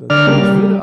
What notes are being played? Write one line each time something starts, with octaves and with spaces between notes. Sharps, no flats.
D3 D5 F6
C#3 G3 A#3
G3